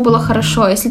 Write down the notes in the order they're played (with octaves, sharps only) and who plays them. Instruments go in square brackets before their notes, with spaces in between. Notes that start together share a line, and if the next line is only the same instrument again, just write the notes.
[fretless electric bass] D#3
G#2
D#3